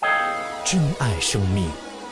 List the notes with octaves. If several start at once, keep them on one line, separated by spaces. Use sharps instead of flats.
A4 C#5 D#5 F5 G5